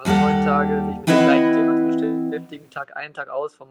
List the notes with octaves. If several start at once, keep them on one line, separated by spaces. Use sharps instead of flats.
D#2 G3 A#3 A4 F#5
E3 C4 E4 B4 D#5 F#5